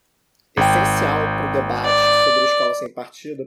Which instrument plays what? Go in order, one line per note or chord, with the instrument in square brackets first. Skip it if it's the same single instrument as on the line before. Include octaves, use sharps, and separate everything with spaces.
[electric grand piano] G#1 G5
[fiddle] D5